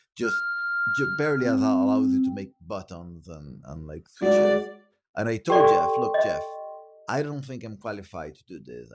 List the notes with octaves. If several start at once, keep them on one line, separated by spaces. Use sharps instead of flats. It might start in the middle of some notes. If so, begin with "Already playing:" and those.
F6
C4
G#3 F#4 D5
G4 A4 D5 G5 C6 C#6
D#5